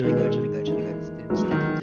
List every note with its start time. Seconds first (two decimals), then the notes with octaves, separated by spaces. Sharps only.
0.05 D#3 G#3 A#3 D#4 G#4
0.67 E3 A#3 D#4 G#4
1.30 E3 F#3 G#3 B3 D#4 G#4
1.51 D#3